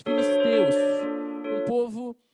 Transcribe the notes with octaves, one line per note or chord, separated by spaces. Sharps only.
D4 F#4 A4 C#5
C5
C#5
C5
D4 F#4 A4 C#5
D5
A#3 D4 F4 A4
A#3 D4 F4 A4 C#5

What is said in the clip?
filisteus, um povo